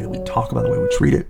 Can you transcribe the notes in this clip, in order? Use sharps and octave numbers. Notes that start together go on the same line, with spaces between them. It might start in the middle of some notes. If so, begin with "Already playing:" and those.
Already playing: G2 D3 F#3
C#5
B4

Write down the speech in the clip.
that we talk about it, the way we treat it.